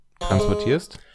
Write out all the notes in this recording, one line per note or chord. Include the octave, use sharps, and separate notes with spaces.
F3
C3
G#3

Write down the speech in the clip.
transportierst?